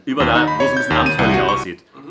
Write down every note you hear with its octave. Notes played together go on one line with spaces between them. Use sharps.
D#2
D#4
B5
C#5
G6
D#2
D#7
C2
F#4
C#6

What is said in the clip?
Über da, wo es ein bisschen abenteuerlich aussieht.